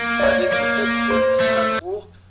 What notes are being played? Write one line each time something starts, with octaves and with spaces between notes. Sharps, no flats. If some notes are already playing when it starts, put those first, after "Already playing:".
Already playing: A#3
D5
C#5
A#3
C5
A3